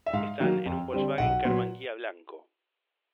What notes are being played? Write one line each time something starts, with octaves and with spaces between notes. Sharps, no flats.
E5
G#2 F5
D#3 F#3 A#3
F2
D3 G3 C4
B1 F#5
A#2 F#3 B3